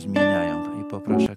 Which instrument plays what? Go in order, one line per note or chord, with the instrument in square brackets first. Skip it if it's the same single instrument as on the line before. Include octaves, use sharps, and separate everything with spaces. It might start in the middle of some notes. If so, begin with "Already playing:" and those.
Already playing: [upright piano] E3 B3
[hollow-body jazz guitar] D4
[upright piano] A2 F#3 C#4 F#4